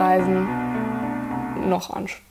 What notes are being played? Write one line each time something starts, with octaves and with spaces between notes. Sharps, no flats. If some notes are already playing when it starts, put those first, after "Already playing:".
Already playing: D4
C2
B2
A3
D4
C2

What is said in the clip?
reisen noch,